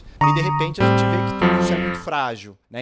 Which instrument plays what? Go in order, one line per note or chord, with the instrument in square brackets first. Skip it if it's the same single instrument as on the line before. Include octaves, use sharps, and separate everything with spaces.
[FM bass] D3 [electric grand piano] A#5 C#6 D#6
[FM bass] A2 [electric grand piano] G3 C4
[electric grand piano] F2 F3 [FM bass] F#3